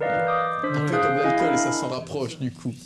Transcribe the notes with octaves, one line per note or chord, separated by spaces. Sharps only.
A#4 B4 D5 D#5 F5
D6 D#6 G6
D4 C5 B6
G#4 F5 D#6 F#6 G6
E4 D#5 F5 G#5
D4 E4 A#4 B5